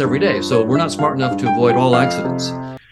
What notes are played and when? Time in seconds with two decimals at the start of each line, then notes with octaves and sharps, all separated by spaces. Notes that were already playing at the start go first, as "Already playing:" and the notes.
0.04 G2
0.27 C5
0.36 F3
0.52 C#5
0.67 G2
0.75 E5
0.98 G#3 F5
1.22 F5
1.30 G2
1.46 G5
1.61 F3
1.69 G5
1.93 F2 F5
2.24 C3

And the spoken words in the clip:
every day. So we're not smart enough to avoid all accidents.